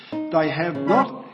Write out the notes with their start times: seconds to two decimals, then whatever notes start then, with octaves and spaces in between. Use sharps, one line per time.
0.12 D#4
0.75 C#3
0.87 G3 C#4 B5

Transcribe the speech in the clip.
They have not